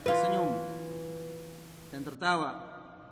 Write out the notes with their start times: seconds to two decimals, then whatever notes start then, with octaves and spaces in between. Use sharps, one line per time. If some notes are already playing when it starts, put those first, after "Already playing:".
0.06 E3 F4 B4